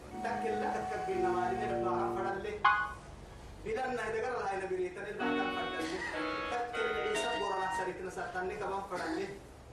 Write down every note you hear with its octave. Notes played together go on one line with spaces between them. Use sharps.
G#2 A#3 F#5
A#2 F4
F4 D5
G#5 C6 C#6 D#6 F#6
F#3 B3 D4 F#4 A#4
D#3 E3 C#4 D#4 D#5
D#3 F#5
E5 A#5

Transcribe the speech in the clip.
تذكر لك تكجنا مالين البحر فرد لي بلنا إذا قرر هاي نبريتني البحر فرد لي تذكر عيسى قرنا سريتنا سرتني كمان فرد لي